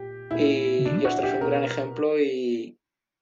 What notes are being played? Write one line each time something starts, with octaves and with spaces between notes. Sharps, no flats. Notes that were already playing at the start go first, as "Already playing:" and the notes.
Already playing: A#2 G4
A#2 E4
D4
F#4
G4
B2 A#4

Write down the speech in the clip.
y, y, ostras, un gran ejemplo y,